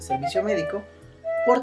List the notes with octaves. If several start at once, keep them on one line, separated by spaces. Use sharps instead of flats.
G5
F5
E5
D5
E5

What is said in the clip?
servicio médico por